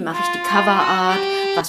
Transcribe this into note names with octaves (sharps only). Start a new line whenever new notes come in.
F4
F4
F#4
G4